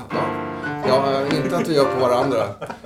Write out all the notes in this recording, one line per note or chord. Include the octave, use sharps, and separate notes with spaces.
G2 D3 F3 A#3 E4
D3 F#6
A1 E3 G#3 D#5
C3 C4 D4
G2 G3 F4 D5 D6